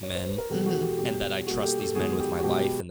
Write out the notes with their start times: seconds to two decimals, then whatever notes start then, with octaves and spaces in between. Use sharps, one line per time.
0.03 C#5
0.15 C5
0.26 B4
0.38 A#4
0.50 E2 B2 G#3 B3 G4 A4
0.66 F#4 G#4
0.82 G4
0.98 B2 G3 B3 G4
1.46 B2 G3 A#3 F#4 G#4
1.63 G4 A4
1.79 G4 A4
1.95 G#2 D#3 F#3 B3 F#4 G#4
2.19 G4
2.38 F#4
2.43 B2 G#3 B3 G4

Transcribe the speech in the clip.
men, Mm-hmm. and that I trust these men with my life, and